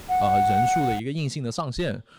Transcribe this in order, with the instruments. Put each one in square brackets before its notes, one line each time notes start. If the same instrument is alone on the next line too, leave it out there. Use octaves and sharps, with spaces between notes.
[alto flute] F#5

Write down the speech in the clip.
呃人数的一个硬性的上限。